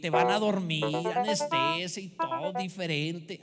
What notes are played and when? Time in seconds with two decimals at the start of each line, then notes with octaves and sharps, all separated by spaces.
0.13 B2
0.82 A2
0.93 B2
1.04 A3
1.16 B3
1.28 D4
1.40 D4
1.52 E4
2.19 E4
2.31 E4
2.43 D4
2.55 B3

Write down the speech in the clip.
te van a dormir, anestesia y todo diferente.